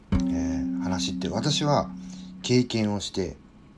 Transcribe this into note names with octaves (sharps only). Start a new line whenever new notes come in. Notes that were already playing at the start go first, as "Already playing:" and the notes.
F#3 C4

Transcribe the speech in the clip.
えー、話って私は経験をして